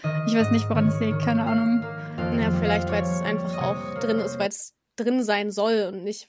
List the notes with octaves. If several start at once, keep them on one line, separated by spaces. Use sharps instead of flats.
D#3 D#5
G#2 D#5
D#3 C#5
D#3
A#3 F5
A#3
F2 F5
G3
F5
G3 C#5
G3
D#5
C3 C#5
A#3
C5